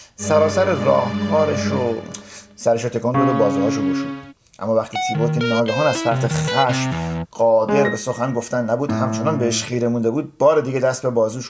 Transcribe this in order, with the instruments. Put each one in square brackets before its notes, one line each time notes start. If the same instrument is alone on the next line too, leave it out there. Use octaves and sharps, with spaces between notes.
[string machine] G2 G#3 D5
[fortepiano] C#3 [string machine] C#4
[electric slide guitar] F#5
D#3
A#4
C5
E4
C3
D#3
B4
C3
E2
[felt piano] G#3
A#6
A2